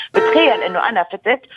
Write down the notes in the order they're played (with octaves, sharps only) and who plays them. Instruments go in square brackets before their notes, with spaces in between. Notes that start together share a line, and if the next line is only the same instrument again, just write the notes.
[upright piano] F4 A4 A#4 G6 A#6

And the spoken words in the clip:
بتخيل إنه أنا فتت